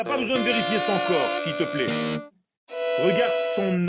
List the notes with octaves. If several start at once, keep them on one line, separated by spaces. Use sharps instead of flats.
A#2
D4 F4
D#3 A#3
B4 E5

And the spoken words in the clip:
n'as pas besoin de vérifier son corps, s'il te plaît. Regarde son